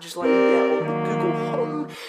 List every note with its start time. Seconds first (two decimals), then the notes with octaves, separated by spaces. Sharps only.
0.22 C4 G4 A#4 D5
0.82 D#3 F#3 A#3